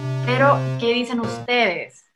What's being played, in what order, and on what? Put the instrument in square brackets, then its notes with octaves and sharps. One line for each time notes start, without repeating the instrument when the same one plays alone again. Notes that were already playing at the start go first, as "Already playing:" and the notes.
Already playing: [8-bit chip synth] C3 [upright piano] D4
[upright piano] C4
A#3
[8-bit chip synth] A#2 [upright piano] A#3